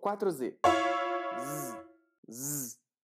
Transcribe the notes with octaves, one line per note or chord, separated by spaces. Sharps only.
E4 F4 C#5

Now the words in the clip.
4Z. Z. Z.